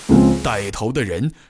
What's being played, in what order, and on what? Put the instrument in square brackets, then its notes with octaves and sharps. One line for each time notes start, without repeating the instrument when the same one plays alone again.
[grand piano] C#2 C#3 F3 G#3 C4